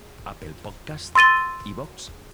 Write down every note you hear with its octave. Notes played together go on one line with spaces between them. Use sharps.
C6 E6 A6 D#7 G7